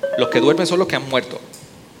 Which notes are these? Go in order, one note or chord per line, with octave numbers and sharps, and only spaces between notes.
C#5
D#5
A#4
E4
F4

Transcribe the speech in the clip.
Los que duermen son los que han muerto.